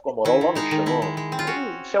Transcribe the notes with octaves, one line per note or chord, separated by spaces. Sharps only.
D#3 E4
D#3
G#3 D#4
D#3
D#3 E4
G#3
G#3
C4
F4
C#4 F#4